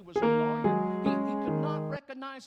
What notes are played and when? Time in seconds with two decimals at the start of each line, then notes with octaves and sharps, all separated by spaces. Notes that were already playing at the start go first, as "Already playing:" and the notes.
0.16 G#4
0.22 D#3 A#3 A#4
0.64 F#3 G#3 G#4
1.06 G#3 C#4 G#4
1.48 D#3